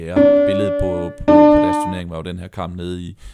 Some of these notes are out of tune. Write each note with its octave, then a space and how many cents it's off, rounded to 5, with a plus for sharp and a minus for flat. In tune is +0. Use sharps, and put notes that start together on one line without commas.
D4 -35
D4 +25